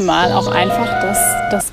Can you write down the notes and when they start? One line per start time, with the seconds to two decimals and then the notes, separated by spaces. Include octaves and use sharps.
0.22 A#2 G#3 B4
0.46 D#5
0.70 F5
0.92 F#5
1.17 F5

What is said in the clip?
mal auch einfach, dass das